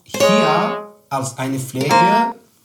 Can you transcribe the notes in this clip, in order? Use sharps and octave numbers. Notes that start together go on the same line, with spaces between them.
C5
G#3 C#5
A#4
A#3 C5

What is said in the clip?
hier als eine Pflege